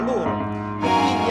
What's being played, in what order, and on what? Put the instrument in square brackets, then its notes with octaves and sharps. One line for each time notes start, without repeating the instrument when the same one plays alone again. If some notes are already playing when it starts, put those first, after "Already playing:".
Already playing: [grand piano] A#1 A#2
G#2
G#2
[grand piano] F#2 [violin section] D#4 F#4 A#4 F5 G#5
[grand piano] G#2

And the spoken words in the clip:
loro e quindi